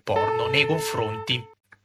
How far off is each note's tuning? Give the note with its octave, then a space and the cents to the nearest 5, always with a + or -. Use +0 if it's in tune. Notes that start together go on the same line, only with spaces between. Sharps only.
A4 -10 A5 +45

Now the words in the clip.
porno nei confronti